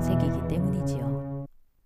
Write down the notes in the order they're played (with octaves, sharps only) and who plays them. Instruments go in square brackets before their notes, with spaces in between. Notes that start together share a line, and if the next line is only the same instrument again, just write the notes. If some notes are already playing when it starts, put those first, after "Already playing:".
Already playing: [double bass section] E2 B2 E3
C#3